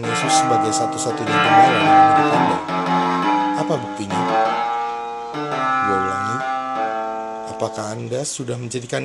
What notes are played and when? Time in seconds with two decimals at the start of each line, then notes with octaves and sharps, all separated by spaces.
0.03 D3 F3
0.21 C3 D#3
1.09 D3
1.26 D3 F3
1.44 D#3 G3
1.62 D3 F3
1.80 C3 D#3
2.16 D3
2.33 F2
2.68 F2
2.86 F2
3.22 G2
4.10 F2
4.28 A2
4.45 A#2
5.34 D3
5.52 C3
6.40 C3
6.75 A2